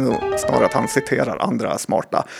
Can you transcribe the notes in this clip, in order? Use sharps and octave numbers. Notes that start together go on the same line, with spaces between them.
G#5
G4
D#5
D#5
A4